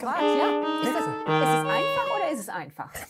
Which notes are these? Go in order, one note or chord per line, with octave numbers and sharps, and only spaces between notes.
D4 G#4
D#4
A4
D#3 G5
C#5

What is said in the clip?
gefragt, ja. Ist, das, ist es einfach oder ist es einfach?